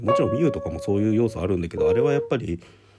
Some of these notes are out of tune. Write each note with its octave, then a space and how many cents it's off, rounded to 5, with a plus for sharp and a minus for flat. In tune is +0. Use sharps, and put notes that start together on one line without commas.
C#5 +15
A#4 -10